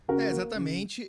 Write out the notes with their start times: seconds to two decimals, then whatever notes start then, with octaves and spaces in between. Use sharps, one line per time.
0.08 C#3 F#4 A#4
0.32 A#3
0.55 C#3